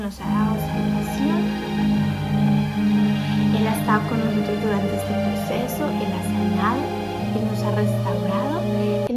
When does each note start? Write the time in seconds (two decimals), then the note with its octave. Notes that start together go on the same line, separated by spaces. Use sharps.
0.16 F2 D#3 G#3 G5
0.60 G#5
1.03 A#5
1.48 G#5
1.90 G2 D3 G#3 G5
2.35 G#5
2.78 A#5
3.22 G#5
3.65 G2 D#3 G#3 F5
4.09 D5
4.52 F5
4.96 G5
5.40 G2 F3 G#3 F5
5.83 G#5
6.27 G5
6.71 F5
7.14 A#2 G#3 D#5
7.57 D5
8.01 G#4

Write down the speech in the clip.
nos ha dado salvación. Él ha estado con nosotros durante este proceso. Él ha sanado. Él nos ha restaurado. Él